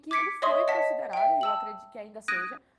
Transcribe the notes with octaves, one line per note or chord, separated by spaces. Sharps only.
D6 G#6 B6 C#7 D7
C#5 D#5 E5 C6 C#6 D#6
C#5 D#5 F#5 A5 B6
E5 G5
A5 E6 F#7
D#6 F#6 G#6 A#6 D7 D#7